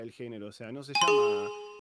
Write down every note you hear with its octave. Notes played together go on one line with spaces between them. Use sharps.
G#5
C6
G#4